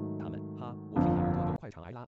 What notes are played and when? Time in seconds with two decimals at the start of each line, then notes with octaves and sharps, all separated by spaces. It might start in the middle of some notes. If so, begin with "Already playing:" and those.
Already playing: G#2 D#3 F#3 A3
0.96 G1 F2 D3 F3 A#3